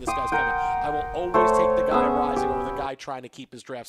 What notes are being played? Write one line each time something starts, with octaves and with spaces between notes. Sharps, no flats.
G5 C6 D6 D#6
A#4 F#5 G5
A3 C5 C#5
B3 C#4 G#4 E5
G4